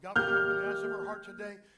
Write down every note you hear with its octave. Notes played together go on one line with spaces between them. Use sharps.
A#3 G4 F6 G6